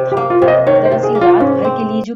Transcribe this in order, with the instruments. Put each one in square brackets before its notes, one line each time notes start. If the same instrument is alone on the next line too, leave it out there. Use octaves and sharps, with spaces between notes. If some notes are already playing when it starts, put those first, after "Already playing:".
Already playing: [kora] C3
[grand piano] G4
[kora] A#3
[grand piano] F4
[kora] C3
[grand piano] D#5
[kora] D#3 [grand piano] C#5
[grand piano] C5
[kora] C3
[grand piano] G#4
[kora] A#3
[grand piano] F4
[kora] G#2 [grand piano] C#4
[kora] C4